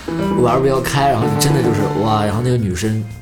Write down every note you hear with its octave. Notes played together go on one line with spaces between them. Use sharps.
E3
G3
E3
D3
D3
E3
D3
D3